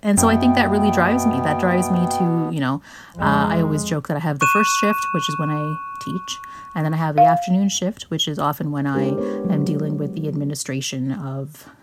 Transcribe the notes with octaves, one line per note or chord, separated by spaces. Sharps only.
F#2 B2 A#3 B3 E5 G5
F2 G#3
C#6 F#6 D#7 E7
F5
G#3 D4 E4 G4 A#4 C5
B3 B4 C#5
F#3 G#3